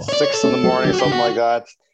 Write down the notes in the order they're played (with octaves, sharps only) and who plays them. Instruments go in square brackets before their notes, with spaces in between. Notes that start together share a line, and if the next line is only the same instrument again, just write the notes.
[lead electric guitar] C#5
D5
C#5
A4
[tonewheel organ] A3 C#4
F#3 A3
[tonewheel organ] D3 F#3 [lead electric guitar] G4
[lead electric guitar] F#4
G4
[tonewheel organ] D3
[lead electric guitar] F#4